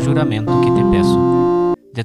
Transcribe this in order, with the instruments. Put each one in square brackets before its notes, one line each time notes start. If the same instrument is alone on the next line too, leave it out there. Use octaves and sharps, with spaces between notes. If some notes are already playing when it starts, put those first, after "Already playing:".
Already playing: [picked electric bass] C3 [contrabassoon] E3
[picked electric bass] D4
[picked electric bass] C3 [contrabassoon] F3
[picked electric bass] G3
C3
D4